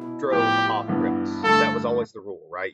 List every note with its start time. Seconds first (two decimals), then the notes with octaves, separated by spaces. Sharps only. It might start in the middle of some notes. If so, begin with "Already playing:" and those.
Already playing: B2 B3 E4
0.32 A2 F3 B3 F4 G4 B4
0.88 G2 E3 B3
1.44 G2 D3 A3 A4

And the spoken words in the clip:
drove off premise. That was always the rule, right?